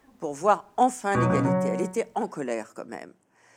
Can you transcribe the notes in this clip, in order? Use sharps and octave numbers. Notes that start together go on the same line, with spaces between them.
B2
F#3
B2
C#3
F#3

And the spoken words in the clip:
pour voir enfin l'égalité. Elle était en colère quand même.